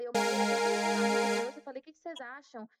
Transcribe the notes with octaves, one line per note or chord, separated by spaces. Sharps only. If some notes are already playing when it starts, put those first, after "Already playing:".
G#3 A#4 F5 G#5 C7 D7